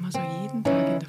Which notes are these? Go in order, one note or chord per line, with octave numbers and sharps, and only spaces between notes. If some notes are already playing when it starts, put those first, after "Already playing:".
C4
E3 C#4 D#4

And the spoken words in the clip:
man so jeden Tag in der